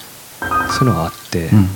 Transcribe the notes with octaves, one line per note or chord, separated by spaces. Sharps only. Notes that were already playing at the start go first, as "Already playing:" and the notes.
G6
D#6
G6
D6